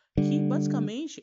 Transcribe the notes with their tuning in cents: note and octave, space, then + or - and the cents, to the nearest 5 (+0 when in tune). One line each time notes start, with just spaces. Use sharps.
D3 +0 G3 +0